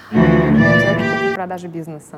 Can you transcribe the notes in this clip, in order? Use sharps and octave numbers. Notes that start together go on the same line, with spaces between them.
D2 E3 F3 A3 F#4
A#2 E3 D5
G4